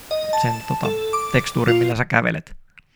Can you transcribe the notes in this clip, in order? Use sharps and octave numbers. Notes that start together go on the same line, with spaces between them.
D#5
A5
A4
D6
F4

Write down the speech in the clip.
sen tota, tekstuurin, millä sä kävelet,